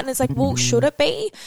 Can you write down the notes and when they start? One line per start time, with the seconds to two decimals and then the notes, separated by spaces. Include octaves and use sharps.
0.23 B2
0.29 C#3
0.36 C3
0.43 F#2
0.50 B2